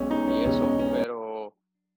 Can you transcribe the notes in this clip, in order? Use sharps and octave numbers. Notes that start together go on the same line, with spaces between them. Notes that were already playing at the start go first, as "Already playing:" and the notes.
Already playing: B1 B2 G#3 C#4
D#4
C#4
B1 B2 G#3 C#4
C#4
C#4